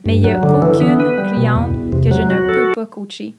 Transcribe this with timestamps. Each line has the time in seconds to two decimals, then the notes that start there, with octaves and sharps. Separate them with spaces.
0.06 G2
0.24 F#3
0.43 D3
0.62 E3
0.80 B3
1.00 B4
1.18 G3
1.37 B2
1.55 E2
1.74 E2
1.92 C3
2.11 F#3
2.30 F#4
2.49 A4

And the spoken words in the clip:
Mais il y a aucune cliente que je ne peux pas coacher.